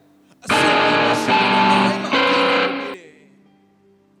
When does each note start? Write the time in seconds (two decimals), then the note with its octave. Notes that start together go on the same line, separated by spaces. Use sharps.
0.51 A#2 D4 D#4 G#4 A#4 A5
1.28 B2 G3 A5
2.13 C#4 B4 C5